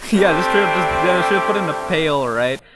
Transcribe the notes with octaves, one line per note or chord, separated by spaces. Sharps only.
G3 A3 C4 D4 E4 G4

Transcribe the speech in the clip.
Yeah, just straight up, just yeah, straight up put it in a pail, right?